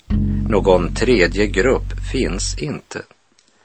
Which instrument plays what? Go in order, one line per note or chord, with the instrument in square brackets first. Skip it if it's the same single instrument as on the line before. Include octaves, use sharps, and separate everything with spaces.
[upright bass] F#1 G#3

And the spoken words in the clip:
Någon tredje grupp finns inte.